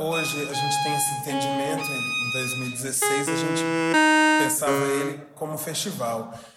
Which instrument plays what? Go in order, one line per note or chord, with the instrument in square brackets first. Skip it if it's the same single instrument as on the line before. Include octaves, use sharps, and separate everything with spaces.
[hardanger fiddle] D#6
G#5
C#4
D#6
[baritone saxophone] G#4
E3
D#4
C#3